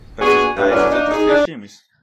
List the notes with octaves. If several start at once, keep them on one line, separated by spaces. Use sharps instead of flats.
B3 D4 F#4 G#4
G2
F#2 A2 B3 C#4 D4
A#3 D4 D#4
D#4 G#4
D4